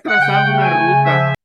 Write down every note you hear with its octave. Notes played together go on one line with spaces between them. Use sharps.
F#5
C#3 G5
A3
A3 G#5
C#3
F3 E5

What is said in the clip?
trazado una ruta